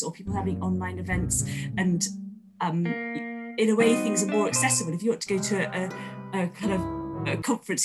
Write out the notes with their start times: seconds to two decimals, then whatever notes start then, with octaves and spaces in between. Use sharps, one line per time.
0.27 F#2 A#2
1.11 C2 G2 B2
1.38 A#2 C#3 G3
1.73 G3 A3
2.85 A#3
3.80 G3 B3 D#4 F#4 C5 D#5
4.29 D4 E5
4.52 B2 C5
5.28 C3 G3 G#3
5.90 B4
6.63 C#2 G2 C#3 E4
7.11 A2 D#3 F#3